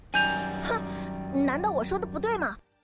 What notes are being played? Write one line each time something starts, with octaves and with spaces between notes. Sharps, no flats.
F#2 D#3 G3 G#5 G6 F7